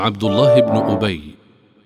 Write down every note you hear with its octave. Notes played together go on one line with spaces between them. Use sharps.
A3 F#4 A4 D5
D#2 A2 C#4